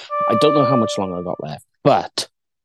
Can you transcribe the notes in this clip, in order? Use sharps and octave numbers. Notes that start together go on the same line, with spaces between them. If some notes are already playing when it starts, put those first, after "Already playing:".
D5